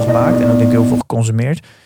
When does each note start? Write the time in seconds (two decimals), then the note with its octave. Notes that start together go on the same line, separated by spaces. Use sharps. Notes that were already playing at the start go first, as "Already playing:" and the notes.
Already playing: A2 D5
0.08 D#5
0.19 B1
0.31 D5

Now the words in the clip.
gemaakt en ook denk ik heel veel geconsumeerd.